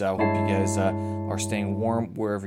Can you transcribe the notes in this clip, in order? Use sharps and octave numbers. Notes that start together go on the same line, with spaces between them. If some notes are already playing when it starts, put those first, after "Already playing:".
G2 G#3 E4 C#5 A5 C7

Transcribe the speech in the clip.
I uh, hope you guys uh, are staying warm wherever